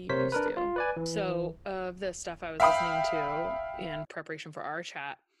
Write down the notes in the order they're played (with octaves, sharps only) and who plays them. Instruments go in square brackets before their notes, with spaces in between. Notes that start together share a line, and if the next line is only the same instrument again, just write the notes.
[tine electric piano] C3 A#4 C5 C#5 B6
D4 A#4 B4
F4
B4 D5 G#5
E3
[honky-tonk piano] E5 F5 G5 B5 D#6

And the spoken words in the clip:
you used to. So, of the stuff I was listening to in preparation for our chat,